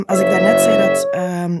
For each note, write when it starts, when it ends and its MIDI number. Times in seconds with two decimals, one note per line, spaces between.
0.10 0.98 30
0.10 1.26 73
0.10 0.98 76